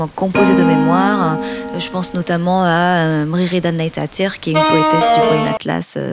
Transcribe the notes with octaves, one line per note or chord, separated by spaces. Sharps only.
G#3 B3 C4 A#4 D#5 G#5
D#4
A#3
A3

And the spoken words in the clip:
ont composé de mémoires. je pense notamment à Mririda Naitatir, qui est une poétesse du Moyen Atlas,